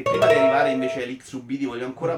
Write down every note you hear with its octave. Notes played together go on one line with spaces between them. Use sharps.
C#5
A#4
E5
A#4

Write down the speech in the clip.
e prima di arrivare invece ai leak subiti voglio ancora Mm.